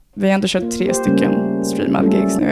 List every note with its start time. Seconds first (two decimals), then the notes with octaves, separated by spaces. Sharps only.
0.59 A#3 F4
0.87 G4 C5
1.07 C#3 G3 A3 A#3 C#4
1.99 F#3 G3 A3 C#4 F4 A4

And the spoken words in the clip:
Vi har ändå kört tre stycken streamade gigs nu.